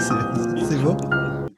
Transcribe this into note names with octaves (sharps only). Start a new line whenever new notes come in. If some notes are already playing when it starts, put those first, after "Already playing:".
Already playing: C2 A#2 F3 G6
C2 D#6
A#2 F3
C#2
C#3 G#3
C#2 F6